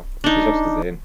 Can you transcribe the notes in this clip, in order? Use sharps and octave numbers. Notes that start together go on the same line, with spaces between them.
D4 D#4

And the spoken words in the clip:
Ich hab's gesehen.